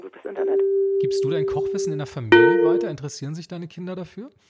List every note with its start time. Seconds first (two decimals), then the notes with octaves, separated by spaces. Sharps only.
0.37 G4
2.32 F4 A4 A#4